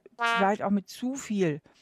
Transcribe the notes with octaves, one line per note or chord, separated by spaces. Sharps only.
A#3